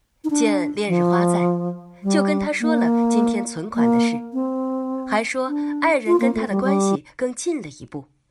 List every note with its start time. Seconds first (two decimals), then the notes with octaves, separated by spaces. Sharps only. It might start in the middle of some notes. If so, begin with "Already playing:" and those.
0.24 D#4
0.30 D4
0.88 F3
2.03 G3
2.60 A#3
3.75 A#3
4.33 C4
5.48 D4
6.06 F4
6.20 A#3
6.35 A3
6.49 G3
6.64 G3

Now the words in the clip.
见恋日花在，就跟他说了今天存款的事，还说爱人跟他的关系更近了一步，